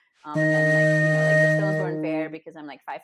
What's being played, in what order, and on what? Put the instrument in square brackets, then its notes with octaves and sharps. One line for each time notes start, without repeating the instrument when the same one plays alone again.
[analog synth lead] D#3 [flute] D#5